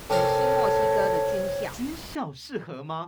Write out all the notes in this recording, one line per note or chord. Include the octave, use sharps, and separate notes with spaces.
C3 C#4 A4 A#4 C#5